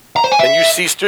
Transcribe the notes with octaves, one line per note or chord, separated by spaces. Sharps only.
A#5
C5
G#5
E5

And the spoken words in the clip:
and you cease to